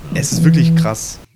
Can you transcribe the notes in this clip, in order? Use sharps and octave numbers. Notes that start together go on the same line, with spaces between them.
C#3
E3